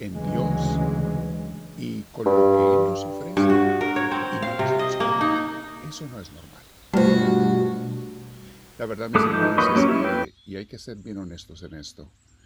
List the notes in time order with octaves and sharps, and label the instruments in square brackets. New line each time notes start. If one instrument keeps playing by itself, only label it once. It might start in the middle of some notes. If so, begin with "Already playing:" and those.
[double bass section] D2 C#3 E3 F#3 G#3
[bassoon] G2
[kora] G2
F#4
A#4
C#5
C4
F5
C3
D#5
A#3
D#4
[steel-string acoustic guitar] G2 F#4 [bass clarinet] B2 [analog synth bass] G3 [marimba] A3 F4 C5
[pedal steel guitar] A3 G#4 A4 D6 F#6
E3 F3 D#4 G6
F#3 A#3 B4 D#5 C#6
F#3 A#3 C#4 G4
E4
B4 G5